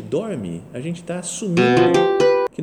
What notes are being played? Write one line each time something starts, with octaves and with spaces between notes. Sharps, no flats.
B2
F3
G4
B4